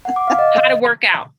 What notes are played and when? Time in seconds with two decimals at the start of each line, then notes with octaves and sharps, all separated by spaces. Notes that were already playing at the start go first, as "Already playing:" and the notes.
0.05 F#5
0.16 D6
0.27 F5
0.39 D#5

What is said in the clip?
how to work out.